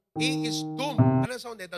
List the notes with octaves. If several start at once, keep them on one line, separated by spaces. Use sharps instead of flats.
D#3
C3